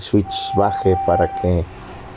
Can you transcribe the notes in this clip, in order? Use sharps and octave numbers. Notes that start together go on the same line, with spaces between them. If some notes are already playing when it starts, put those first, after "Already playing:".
G5
G5